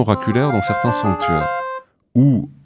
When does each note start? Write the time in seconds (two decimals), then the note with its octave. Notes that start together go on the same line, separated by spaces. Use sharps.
0.13 C4
0.31 G4
0.49 F5
0.67 C5
0.86 D4
1.04 G#4
1.22 F5
1.40 C5